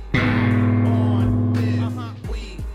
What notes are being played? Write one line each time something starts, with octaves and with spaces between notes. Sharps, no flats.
G#2 B2